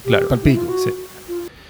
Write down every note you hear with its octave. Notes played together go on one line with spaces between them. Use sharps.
G4
E4
F4
F#4
F4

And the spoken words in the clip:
Claro. Palpico. Sí.